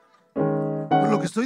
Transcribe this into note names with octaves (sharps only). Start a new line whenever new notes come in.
D#3 G#3 C#4
D#3 G#3 C#4 F#5